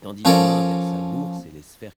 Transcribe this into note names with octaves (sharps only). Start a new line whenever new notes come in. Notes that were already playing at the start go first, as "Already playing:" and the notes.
F3 C#4 A4 A#4 C#5 D5